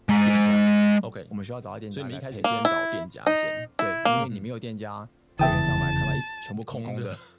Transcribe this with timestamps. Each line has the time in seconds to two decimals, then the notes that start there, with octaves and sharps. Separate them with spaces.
0.09 G#3 A#5
2.44 A#3
2.65 E4
3.27 D#4
3.79 E4
4.05 A#3
5.39 F1 E2 C#3 E3 E5 G5 A5 D#6